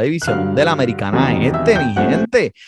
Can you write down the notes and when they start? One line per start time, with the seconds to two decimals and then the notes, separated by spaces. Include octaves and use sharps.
0.22 F#6
0.28 G2 D3 F#3 F5 F6
1.12 E1 E2 C3 D#3 F#3
1.54 E5 E6
1.76 G5 G6
1.96 C2 A#2 F3 A3 C#4 F#5 F#6